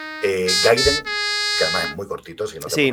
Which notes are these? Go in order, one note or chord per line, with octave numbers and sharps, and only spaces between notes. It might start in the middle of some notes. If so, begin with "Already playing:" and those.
Already playing: D#4
G#4
A4
G#4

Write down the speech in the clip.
eh, Gaiden, que además es muy cortito, si no te sí.